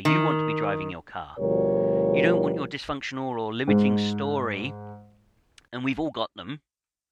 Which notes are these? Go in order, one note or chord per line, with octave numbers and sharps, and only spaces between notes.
D#3
D2 B2 F3 G3 A#4 C#5
G#2 G#3